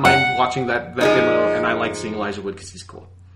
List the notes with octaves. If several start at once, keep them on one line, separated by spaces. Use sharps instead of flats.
F#5
F3 G#3 D#4